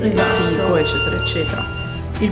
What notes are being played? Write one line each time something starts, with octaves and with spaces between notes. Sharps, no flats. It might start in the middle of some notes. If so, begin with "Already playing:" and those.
B2 A3 A#3 F6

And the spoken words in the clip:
esatto. figo, eccetera, eccetera. Il